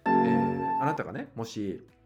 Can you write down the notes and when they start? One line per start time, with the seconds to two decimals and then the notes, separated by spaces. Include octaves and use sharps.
0.06 C#3 F#3 A#3 A5